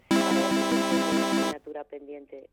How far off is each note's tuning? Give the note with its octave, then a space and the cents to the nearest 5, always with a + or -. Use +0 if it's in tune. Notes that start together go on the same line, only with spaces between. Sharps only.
G3 +40 C4 +0 E4 +0